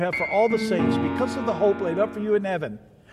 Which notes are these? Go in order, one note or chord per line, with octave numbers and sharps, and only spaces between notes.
C7 C#7
A3
F#2 A#2